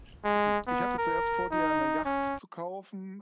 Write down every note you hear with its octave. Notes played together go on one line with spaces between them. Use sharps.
G#3
B3
A#4
D#4
C#4